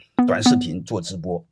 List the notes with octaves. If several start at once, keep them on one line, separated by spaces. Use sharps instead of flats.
B3
B3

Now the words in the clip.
短视频、做直播？